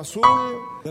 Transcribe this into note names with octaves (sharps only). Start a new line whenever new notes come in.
B5 C#6